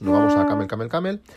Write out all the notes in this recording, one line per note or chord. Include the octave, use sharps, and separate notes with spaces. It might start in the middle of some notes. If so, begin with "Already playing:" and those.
D4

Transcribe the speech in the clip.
nos vamos a Camel, Camel, Camel,